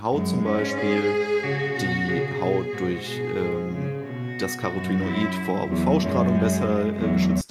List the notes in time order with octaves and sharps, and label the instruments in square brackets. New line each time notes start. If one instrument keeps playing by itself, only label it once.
[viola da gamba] F#2 [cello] G#3
[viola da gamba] G#2 [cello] C#4
[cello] G#4
[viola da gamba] C#3 [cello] F#4
[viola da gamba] B2 [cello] F#4
[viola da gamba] C#3 [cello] G#4
[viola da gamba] B2
[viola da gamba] G#2 [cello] F#4
[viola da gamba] B2 [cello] G#4
[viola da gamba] G#2
C#3
[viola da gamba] B2 [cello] F#4
[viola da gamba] F#2
[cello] E4
[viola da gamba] E2 [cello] F#3
[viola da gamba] F#2 [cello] G#3
[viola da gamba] E2 [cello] F#3